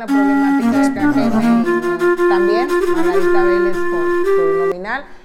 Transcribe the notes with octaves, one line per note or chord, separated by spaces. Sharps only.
C#4
A#3
C#4
D4
C#4
A#3
A3
A#3
F4
F4
F4
F4
F4
G4
F4
E4
F4
G4
F4
F4
G4